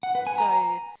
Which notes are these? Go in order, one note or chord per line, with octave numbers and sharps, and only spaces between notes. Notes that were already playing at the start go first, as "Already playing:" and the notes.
F#5
B4
G#5
A#5